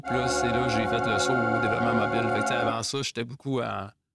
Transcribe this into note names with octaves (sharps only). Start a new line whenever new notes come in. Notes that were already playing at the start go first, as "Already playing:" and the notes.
D2 C#4 F5 F#5 F6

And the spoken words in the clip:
Puis là, c'est là que j'ai fait le saut au développement mobile. Fait que, avant ça, j'étais beaucoup en